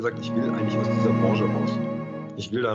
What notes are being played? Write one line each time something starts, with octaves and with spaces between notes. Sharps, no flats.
A#2 D#3 G#3 C#5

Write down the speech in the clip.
sagt, ich will eigentlich aus dieser Branche raus. Ich will da